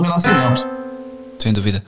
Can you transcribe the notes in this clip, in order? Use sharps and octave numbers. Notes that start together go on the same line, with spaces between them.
B3 C4 A4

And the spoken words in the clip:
renascimento. Sem dúvida.